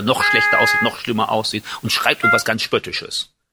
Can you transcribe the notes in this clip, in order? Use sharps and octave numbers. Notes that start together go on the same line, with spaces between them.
G#4
F5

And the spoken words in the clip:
noch schlechter aussieht, noch schlimmer aussieht und schreibt irgendwas ganz Spöttisches.